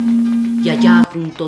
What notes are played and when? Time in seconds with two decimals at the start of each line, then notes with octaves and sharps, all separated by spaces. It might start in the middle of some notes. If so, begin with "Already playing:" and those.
Already playing: A#3
0.79 A#3